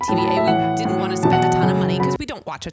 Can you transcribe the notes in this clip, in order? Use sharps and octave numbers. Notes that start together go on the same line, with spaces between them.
B5
A2 F#3 A5
B5
A5
E5
A2 E3 F#5
A2 F#3
E2 B2 F#3 A5
F#5
A5
F#2 C#3 F#3
C#3 F#3 B5